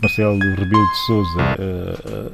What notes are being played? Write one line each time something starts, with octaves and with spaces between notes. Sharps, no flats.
D#7
G#6
C6
C2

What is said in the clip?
Marcelo Rebelo de Sousa eh,